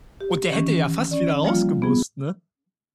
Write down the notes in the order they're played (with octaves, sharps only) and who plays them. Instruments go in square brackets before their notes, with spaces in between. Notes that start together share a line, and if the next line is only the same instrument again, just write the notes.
[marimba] G4
D#3 E3 C#4
C#4 D5
F3 G3 A#3 F4
B3 G#4